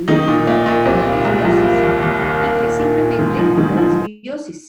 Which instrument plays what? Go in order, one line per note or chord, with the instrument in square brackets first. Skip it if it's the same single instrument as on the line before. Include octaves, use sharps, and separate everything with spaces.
[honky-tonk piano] D#3 [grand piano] D#4
[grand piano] A#2
[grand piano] A#2 [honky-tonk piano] A#3
[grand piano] A#2
[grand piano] C2 [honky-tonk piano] C4
[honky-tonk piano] A#3 [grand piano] F4
[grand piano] C2 [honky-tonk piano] G#3
[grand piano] C2 [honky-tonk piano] F3
[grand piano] A#3
D#2
D#2
D#3
A#3
A#2
A#2
A#2
[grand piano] G#2 [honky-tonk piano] D#3
[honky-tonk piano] F3 [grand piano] D#4
[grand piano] G#2 [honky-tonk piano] D#3
[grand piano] G#2 [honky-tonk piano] F3